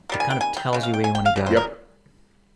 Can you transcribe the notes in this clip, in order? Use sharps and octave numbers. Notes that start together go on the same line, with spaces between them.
D#3 G3 A#3
G#5
G5
G#5
G5
C#3 G#3
F5
G5
G#5
G5
F5
C#3 G3
C5
A#4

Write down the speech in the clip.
It kind of tells you where you want to go. Yep.